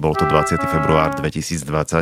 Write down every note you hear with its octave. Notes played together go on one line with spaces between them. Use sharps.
G4 E5
C#4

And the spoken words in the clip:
Bol to 20. február 2020